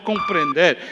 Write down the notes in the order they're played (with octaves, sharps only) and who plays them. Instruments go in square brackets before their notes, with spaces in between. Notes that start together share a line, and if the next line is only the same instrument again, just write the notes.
[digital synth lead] D6